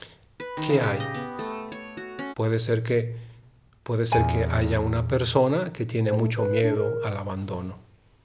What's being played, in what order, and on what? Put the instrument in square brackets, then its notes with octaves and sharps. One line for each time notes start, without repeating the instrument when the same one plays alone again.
[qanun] B4
D#3
C#3
G4
D#5
B3
A3
C#5
F#4
C#4
[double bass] E2 [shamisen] C#3 E4 G#5
[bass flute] C5
A3
B4
D4
A#4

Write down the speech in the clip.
¿qué hay? Puede ser que puede ser que haya una persona que tiene mucho miedo al abandono.